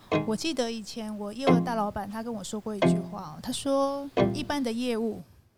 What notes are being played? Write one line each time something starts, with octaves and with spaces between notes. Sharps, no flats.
G#2 D#3 G#3
G#2 F3 G#3 C4
C3 F3 G#3
C2 A#2 G3